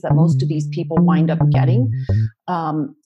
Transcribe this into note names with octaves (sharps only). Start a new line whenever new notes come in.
D3
E3
C3
D3
F3
E3
D3
C3
B2
A2
C3
G2
A2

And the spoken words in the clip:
that most of these people wind up getting. Um,